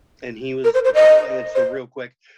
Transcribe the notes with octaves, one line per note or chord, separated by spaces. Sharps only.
A#4
C5
C5
D#5
C5